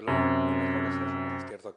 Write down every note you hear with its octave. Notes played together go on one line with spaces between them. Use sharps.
F#2 C3